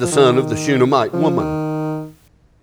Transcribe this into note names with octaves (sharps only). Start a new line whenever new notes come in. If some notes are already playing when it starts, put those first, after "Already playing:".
F3
D#3
F3
D#3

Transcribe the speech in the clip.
the son of the Shunammite woman.